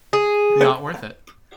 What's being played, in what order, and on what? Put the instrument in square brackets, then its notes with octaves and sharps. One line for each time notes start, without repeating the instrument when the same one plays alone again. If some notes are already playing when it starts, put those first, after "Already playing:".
[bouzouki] G#4